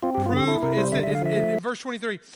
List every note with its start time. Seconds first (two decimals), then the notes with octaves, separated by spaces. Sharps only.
0.03 C4 F4
0.15 G4
0.17 G2
0.26 F4
0.33 D3 G4
0.47 E4 A4
0.63 C3 A#4
0.77 G3 C5
0.92 D3 E5
1.03 E5
1.07 D3
1.15 F5
1.22 F3 E5
1.36 A3